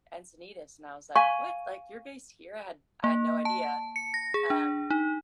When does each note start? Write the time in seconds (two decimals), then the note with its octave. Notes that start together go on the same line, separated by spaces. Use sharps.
1.15 F5 G#5 C#6
3.04 A#3
3.45 A5
3.96 C#7
4.14 A#6
4.34 G#4
4.50 D4
4.90 D#4